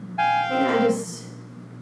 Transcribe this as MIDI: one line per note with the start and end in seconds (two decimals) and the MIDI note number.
0.18 0.86 77
0.18 0.86 79
0.18 0.42 80
0.51 0.94 60